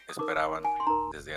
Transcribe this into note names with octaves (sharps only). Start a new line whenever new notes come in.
D#6
D#4 A#4 D6
G#5
C6
D#4 A#4 A#5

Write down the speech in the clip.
esperaban desde